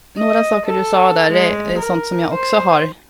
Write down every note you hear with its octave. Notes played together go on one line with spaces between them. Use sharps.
D#5
A4
G#3
A#4
C5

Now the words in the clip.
några saker du sa där är, sånt som jag också har,